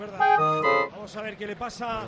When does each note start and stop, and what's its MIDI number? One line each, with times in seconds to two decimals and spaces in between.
0.20 0.35 68
0.20 0.35 79
0.37 0.58 51
0.37 0.58 87
0.63 0.82 41
0.63 0.82 49
0.63 0.82 69
0.63 0.82 83
0.63 0.82 84
0.63 0.82 87